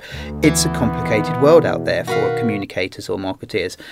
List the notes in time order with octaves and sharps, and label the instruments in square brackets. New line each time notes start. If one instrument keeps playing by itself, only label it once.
[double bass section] D2
[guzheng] E3 [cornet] B3
[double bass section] D#3
[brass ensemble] E2 [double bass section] B2
[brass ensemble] D#3 A#4 [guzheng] F#4 B4 F5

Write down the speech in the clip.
Yeah. It's a complicated world out there for communicators or marketeers.